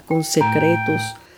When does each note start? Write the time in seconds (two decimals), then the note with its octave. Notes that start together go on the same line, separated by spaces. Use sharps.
0.11 G5
0.41 A2 G5 A#5